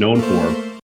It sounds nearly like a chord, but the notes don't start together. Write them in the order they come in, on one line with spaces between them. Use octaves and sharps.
A#3 A3 C5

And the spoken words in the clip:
known for.